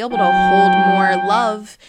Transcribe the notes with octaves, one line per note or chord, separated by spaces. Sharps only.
F#3 G5